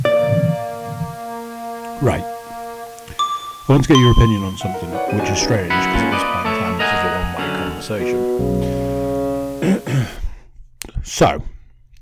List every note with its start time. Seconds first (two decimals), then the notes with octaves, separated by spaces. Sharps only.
0.05 A#3 D5
3.19 D6
3.95 C6
4.61 E5 F#5
4.74 A#4
4.91 E4 B4 C#5 D5 F#5
5.07 G3 C4 G4 D#7
5.19 E2 D4 F#4 D#5 G#5
5.39 F1 C#3 D#4 B4
5.70 F#2 E4 F#5 B5
5.94 A#3 C#4 F4
6.12 B4 D5 D#5
6.44 A3 A4 C#5 E5
6.79 A#4 D#5 F#5 G#5
7.38 F#2 D3 C#4
7.99 B2
8.39 B1 C#3